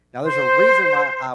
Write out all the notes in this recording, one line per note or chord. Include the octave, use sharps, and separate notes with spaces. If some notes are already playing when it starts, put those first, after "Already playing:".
C5